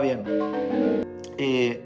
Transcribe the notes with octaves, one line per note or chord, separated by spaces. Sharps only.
G#3 D#4 A4 D5
F#5 C6 C#6
C#4 D4 B4 F#5
G#3 B3 C4 D#4 A#4 C#5
G3 A4 A#4 D#5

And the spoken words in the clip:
bien, eh,